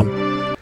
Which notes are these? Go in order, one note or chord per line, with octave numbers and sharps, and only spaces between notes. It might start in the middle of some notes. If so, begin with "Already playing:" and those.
Already playing: C3 G3
D4 D5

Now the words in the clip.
uh,